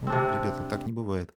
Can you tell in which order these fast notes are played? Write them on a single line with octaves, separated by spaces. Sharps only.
C4 D4 C3